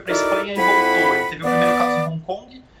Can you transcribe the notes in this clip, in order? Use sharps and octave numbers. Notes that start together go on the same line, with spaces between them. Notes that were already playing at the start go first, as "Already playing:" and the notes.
D#4 E4 F#4 A4 A#4 D5
F2 A3 E4 F#5 B5
B3 D5